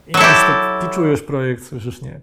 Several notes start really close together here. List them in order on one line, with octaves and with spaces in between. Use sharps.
F#3 A4 E4 G4